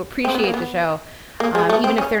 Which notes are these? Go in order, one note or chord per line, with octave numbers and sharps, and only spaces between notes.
C4
B3
A#3
B3
A#3
G#3
A3
C4
C#4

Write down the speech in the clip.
appreciate the show, um, even if they're